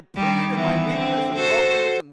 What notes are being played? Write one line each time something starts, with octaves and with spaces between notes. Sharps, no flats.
D#3 G3
D#3 E3 B3
D3 C4
F#4 A4 C5